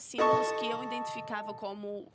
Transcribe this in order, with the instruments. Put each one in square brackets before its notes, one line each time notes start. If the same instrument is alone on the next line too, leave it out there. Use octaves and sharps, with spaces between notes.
[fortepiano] A4 D#5 A5 C#6